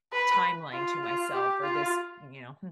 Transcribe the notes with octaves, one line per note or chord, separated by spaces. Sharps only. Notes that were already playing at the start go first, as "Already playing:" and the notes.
B4
F4
F4
G4
F4